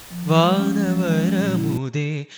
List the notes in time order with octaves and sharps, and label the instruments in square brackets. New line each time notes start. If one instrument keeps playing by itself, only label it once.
[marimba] F3
F3
G#3
C#4
F3
F3
G#3
C#4
A#2
E4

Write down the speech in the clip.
வானவரமுதே